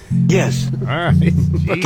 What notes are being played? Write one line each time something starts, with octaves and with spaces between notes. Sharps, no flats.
C3 F3 A3
F2 D3 F3 G#3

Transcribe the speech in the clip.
Yes. All right. Jeez.